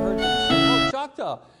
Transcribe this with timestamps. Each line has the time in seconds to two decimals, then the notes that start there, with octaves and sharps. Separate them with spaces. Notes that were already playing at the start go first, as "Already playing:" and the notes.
Already playing: A3 C#4
0.19 F#5
0.50 C#3 E3 E5